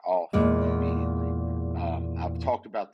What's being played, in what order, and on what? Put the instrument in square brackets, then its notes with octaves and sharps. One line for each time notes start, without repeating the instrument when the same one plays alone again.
[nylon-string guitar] E2 A#2 G#3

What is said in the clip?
off immediately. Um, I've talked about